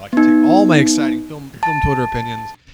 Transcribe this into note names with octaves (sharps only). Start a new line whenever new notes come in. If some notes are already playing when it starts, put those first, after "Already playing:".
B3 D#4
A5